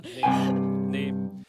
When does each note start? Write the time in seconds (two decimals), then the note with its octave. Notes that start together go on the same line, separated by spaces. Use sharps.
0.23 G2 C3 G5 G#5